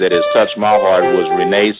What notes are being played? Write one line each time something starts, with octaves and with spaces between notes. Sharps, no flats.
D5
C5
G4
G4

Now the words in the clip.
that has touched my heart was Renee